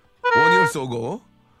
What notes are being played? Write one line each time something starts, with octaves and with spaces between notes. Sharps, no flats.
B4
A#4